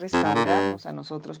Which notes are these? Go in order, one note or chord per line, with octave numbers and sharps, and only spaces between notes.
F2
G#2
A#2
G2